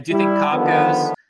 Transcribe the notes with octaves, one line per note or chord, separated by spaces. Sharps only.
G3 E4
D3 D#3 F3 B3